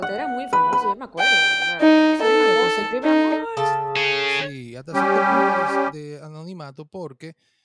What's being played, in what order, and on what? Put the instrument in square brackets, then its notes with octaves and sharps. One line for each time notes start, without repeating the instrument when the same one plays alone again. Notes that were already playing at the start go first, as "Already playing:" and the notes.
[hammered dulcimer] F#5
B4
B4
[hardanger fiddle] G5
D#4
A4
D#4
[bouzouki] C#3 A4 A5
[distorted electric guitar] G#4 C#5
[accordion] G3 C#4 G4